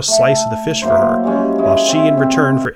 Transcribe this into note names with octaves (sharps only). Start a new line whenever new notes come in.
A3 A4
F#3 A#3 E4 C5
G3 G#3 C#4
G#3 C#4 E4
C4 E5
C4